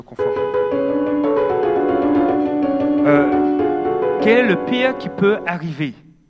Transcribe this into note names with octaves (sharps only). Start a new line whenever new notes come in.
G#4 B4
G#4 B4
G#4 B4
C#4
D4
D4
A4 C#5
G#4 B4
F#4 A4
F4 G#4
D4 F#4
C#4 F4
D4
C#4 F4
D4 F#4
D4
C#4
D4
D4
G#4
D4 F#4
D4 F#4
F4 G#4
F#4 A4
G#4 B4
C#4